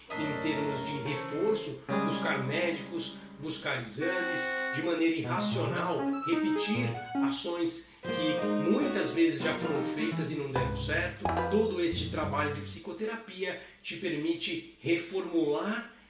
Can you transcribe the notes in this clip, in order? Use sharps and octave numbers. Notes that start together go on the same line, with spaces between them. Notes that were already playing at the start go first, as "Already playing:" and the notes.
F#2 A2 C#4 D4 A#4 D#5 E5
C#3 E3 A3 C5
C#3 G3 G#3 G#4
C4 F#4
B2
G#3
A#2
F3
C#4
E6
D#4
G#4
A#2
F#5
C#4
F3 A#3 C5
G#3 D#4
A3 F#4 C#5
G3 B3 F4 A#4
F3 G3 C4 B4 F5
D#4 G4 A4 F5 A5
A3 D4
E3
C#2 G#2 C3 B4
F2 E3 G#5
F3 B4
F2 A#2
G2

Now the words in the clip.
em termos de reforço, buscar médicos, buscar exames, de maneira irracional, repetir ações que muitas vezes já foram feitas e não deram certo. Todo este trabalho de psicoterapia te permite reformular